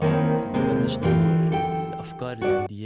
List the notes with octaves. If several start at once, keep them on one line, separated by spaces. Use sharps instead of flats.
D#3 A#3 C4 E4 C#5 A5
D#2 C3 G#3 A#3 C4
D3 E3 F4 G4
A4 G5
F#4 A4 D5